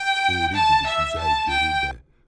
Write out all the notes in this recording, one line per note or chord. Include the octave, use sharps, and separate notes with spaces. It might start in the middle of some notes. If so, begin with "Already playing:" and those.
Already playing: G5
A5
E5
A5
G5